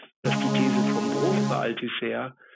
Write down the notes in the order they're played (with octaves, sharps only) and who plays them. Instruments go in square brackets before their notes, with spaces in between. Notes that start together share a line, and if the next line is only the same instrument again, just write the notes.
[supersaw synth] C#3 G#3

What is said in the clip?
dass die These vom Bruch bei Althusser